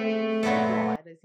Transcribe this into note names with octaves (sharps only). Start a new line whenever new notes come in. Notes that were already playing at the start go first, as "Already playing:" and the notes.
Already playing: G#3 A3 C4
A#2 F#3 B3 E4 A4